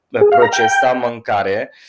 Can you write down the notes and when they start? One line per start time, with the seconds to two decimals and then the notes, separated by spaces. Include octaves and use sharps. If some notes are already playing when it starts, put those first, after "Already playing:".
0.21 G#4
0.32 F5
0.42 A#5
0.53 G5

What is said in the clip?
procesa mâncare,